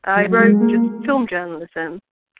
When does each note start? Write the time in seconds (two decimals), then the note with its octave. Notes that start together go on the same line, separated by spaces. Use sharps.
0.16 F#3
0.38 G#3
0.60 A#3